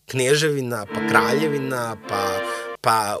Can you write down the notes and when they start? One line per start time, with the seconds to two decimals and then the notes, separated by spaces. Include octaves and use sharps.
0.88 D3 A3 E4 A#4
2.03 C4 F4 A#4 D5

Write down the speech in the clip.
kneževina, pa kraljevina, pa pa